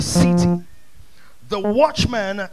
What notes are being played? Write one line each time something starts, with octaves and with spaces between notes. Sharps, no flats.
F3
G#3